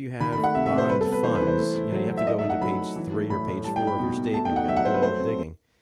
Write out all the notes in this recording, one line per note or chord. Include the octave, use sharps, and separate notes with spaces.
D#3 B5
B5
A3
F#5
C3 E5
E5
C3
C5
G3 B4
A4
B3
B4
E3 C5
B4
E3
C5
A3
E4
F#3
F#3
E5
A3 D#5
E5
D#4
F#5
F#3 B5
F#3
E3
A3
A2 B5
A2
G3 A5
G5
D#4
B5
B2
B2
A3 A5
G5
D#4
F#5
F#3 E5
F#5
F#3 C5
B4
A3 C5
C4